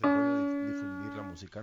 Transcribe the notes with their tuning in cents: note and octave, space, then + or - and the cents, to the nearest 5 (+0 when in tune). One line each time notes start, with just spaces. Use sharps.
C#4 +40